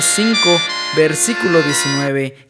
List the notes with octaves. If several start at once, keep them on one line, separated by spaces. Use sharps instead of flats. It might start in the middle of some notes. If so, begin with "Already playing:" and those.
Already playing: G#3 D4 F4 F5
D6
C6
A3 D4 F4
A5
B5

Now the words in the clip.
5, versículo 19,